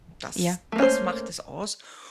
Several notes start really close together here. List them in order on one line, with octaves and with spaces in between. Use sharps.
A3 A#3 C#4 C5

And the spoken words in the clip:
Das, ja. das macht es aus.